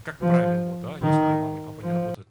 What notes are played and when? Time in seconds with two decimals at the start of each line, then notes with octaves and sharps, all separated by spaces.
0.22 F3
1.02 D#3
1.82 F3